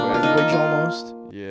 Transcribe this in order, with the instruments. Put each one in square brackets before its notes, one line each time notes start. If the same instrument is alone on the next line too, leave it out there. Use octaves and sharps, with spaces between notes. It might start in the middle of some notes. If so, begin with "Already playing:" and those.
Already playing: [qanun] A#3 D4
F4
D#4
D#4
F4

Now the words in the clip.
quick. language almost Yeah.